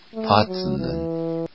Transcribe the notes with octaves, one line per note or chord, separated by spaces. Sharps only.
A3
F#3
E3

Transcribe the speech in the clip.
它只能